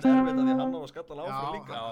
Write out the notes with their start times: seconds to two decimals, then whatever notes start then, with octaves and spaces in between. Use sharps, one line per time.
0.05 C4